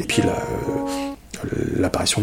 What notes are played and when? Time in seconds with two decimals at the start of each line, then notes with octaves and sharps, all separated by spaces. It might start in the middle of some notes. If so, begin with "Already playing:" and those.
0.11 A#3
0.63 C#4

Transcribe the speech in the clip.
puis l'apparition